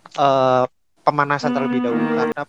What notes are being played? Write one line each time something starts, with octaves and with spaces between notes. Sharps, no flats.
B3
D#3 A#3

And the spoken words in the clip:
uh, pemanasan terlebih dahulu karena